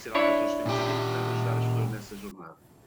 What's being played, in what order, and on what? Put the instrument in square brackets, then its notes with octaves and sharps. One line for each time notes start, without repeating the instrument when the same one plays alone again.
[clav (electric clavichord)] D4 E4 C#5
[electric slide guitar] A#2 G4